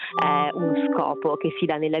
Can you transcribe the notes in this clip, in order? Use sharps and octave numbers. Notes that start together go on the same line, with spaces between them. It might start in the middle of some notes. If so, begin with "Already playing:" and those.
F3 G4 D6
C#4 D4 B4 D5
G4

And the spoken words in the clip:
è uno scopo che si dà nella